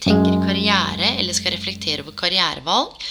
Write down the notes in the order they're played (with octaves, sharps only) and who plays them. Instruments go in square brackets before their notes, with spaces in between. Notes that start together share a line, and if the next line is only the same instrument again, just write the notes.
[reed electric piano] F#2 G#3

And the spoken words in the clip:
tenker karriere eller skal reflektere over karrierevalg,